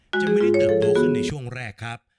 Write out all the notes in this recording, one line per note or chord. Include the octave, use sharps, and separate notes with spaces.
G#3 F#4
G#4
G#2 F4
C#5
F3 A4
G#4
B3 F#4